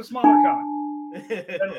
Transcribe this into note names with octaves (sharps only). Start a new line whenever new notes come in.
D4 G#5 A5